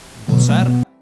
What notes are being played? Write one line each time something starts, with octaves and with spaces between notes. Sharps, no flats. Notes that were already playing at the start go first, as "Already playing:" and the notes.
B2 D3 F#3
F#3 A3
B3